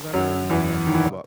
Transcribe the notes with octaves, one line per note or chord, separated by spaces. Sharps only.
F#2 F#3
E2 E3
D#3
E3